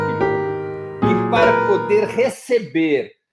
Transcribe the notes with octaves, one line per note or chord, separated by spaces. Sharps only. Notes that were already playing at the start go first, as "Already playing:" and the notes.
Already playing: G#2 D#3 A#4 B4
G4
A#2 F#3 G#4
B4
A#4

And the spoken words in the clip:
Quilombo, e para poder receber